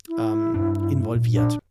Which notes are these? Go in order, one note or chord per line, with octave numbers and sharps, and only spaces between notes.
E4
G2 D4
A#2
D4